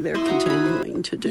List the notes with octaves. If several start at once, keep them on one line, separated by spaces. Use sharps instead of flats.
E4 D#5 C6
F#4 A#5
G#5 B5
C5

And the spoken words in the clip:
They're continuing to do.